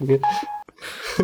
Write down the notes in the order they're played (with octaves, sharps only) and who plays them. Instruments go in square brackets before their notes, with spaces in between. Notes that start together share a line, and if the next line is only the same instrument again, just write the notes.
[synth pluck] G#5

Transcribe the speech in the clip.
Nie?